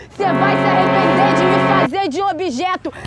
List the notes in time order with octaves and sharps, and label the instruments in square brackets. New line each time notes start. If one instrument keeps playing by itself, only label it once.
[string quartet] C#3 F#3 A3 C4